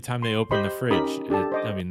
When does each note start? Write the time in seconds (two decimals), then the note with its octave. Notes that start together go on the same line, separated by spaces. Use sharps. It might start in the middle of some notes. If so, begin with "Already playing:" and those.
0.22 C6
0.51 G4 C5 D#5 B5 C6
0.90 C#4 D#4 G4 A#4 B5 D#6
1.30 D4 G4 A4 A5
1.52 C5 D#5 D6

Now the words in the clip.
time they open the fridge, it, I mean,